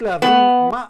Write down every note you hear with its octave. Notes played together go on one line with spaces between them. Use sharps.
B3